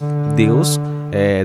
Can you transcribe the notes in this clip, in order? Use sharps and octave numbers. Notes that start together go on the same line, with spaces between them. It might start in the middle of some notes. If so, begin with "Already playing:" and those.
Already playing: D3